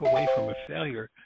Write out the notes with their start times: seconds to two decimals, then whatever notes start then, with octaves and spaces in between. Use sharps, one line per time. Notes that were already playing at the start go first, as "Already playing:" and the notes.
0.05 E5
0.16 G5
0.27 C5